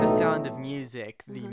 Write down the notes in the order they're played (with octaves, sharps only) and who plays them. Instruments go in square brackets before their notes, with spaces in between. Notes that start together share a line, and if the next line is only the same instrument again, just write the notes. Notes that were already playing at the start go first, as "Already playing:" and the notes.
Already playing: [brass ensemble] B1 A2 E3 A3 D#4